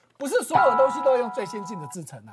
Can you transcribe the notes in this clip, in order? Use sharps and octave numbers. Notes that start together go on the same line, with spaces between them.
F#5 G#5 B5 E6 F6